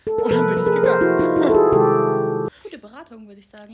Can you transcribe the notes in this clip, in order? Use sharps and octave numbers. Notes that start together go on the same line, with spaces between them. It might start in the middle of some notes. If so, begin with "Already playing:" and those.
A4
A#4
C3 F3 A#3 A4 B4
B4
G#4 A#4
A#4 C5
E4 F#4
D#4 F4
E4 F#4
A4
F#4 G#4
C3 D#3 G#3 G4 A4